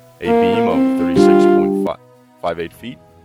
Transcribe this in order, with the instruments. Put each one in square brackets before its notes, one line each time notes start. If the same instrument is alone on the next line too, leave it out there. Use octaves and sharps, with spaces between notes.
[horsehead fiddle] A#3
C4
[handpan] G3 D4 G4 [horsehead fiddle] F4